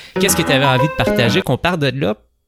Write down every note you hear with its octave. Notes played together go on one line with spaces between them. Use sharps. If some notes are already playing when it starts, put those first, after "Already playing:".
F#3
E2
C4
B5
C5
G#3
G2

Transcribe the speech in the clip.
qu'est-ce que tu avais envie de partager, qu'on parte de là